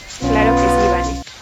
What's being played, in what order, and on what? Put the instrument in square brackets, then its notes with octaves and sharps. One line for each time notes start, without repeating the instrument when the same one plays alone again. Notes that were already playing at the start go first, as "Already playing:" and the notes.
[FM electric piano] B1 C#4 [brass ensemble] B3 [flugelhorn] F4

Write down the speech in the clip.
Claro que sí, Vane.